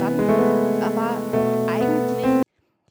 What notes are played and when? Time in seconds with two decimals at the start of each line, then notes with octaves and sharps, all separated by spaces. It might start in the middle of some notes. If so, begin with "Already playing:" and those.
Already playing: C3 E3 B3
0.19 G#3
0.29 A3
0.38 B3
1.33 B2 A3
1.81 B3
2.23 C4